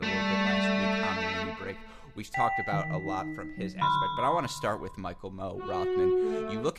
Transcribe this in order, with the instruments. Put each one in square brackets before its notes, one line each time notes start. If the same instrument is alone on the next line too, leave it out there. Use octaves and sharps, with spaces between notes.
[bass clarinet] G3 [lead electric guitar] A3
[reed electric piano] G5 [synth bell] B6
[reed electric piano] D#3
D#4
F#3
[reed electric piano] D3 [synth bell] B5 C6
[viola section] F#4
A3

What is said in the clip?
a little bit last week on the mini break. We've talked about a lot from his aspect, but I want to start with Michael Mmoh, Rothman. You look